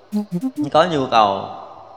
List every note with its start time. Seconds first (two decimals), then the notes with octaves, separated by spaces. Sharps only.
0.13 G#3
0.32 F3
0.42 C4
0.57 D4